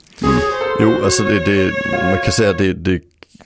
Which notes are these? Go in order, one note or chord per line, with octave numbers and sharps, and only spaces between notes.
G#4 C#5
G#4
C5
A4
F#4 C5
C#5
F4